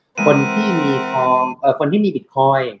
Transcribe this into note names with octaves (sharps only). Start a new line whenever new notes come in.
E3 G#3 C4 A#4 E5 F#5 D#7